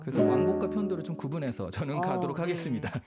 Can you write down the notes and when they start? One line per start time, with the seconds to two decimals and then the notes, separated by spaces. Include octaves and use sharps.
0.15 F#3 G#3 D4 F#4 C#5 D#5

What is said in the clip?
그래서 음. 왕복과 편도를 좀 구분해서 저는 어, 가도록 네. 하겠습니다.